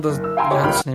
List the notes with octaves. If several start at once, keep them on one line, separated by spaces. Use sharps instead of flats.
F#1
E6
F5 G5 G#5 A#5 C6 E6
D#4 G4 C#5 D#5 B5 D6
G1 C#2 D#3 G5 B5 F6